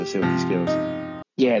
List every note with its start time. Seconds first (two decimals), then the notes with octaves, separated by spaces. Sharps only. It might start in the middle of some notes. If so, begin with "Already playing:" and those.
Already playing: G4
0.22 C3 F3
0.67 D#4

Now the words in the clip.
the silky skills. Yeah,